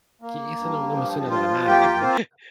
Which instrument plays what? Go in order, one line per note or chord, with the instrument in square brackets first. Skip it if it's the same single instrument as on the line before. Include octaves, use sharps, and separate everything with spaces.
[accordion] A#3
G2
F3
F4
A#3 G4 G5
C4 C5